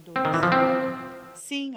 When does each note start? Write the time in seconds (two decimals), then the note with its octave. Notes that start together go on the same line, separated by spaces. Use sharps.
0.16 C4
0.25 D#3
0.34 E3
0.43 F3
0.52 C4